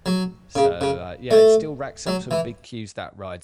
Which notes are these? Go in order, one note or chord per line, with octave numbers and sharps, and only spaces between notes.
F#3
C#3
C#3
A3
F#3
E3